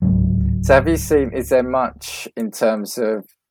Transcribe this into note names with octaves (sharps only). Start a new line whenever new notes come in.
D1 C#2 G#2 F#3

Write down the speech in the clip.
So have you seen? Is there much in terms of